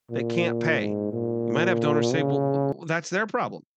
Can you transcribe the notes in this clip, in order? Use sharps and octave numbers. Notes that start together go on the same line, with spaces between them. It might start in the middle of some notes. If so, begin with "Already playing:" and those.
A#2
G#2
A#2
C#3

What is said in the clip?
that can't pay. You might have donors say, well, that's their problem.